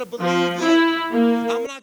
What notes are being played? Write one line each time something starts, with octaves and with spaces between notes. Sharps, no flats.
F3
E4
A#3